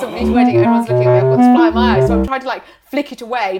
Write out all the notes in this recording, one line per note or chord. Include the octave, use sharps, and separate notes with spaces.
D2
B3
A#2
A#3
B2
B2
C3
B3
E4
D2
C3
C2